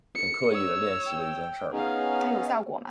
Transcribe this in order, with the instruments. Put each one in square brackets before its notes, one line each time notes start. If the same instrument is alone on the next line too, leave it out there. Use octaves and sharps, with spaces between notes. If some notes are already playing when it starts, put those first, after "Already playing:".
[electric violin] C#7
C#5 E6
[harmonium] G5
[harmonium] B3 C#4 D#4 [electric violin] G#4 F5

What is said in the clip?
很刻意的练习的一件事儿吧。它有效果吗？